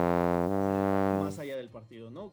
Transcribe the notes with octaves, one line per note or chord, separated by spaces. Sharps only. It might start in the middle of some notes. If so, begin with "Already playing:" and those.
Already playing: F2
G2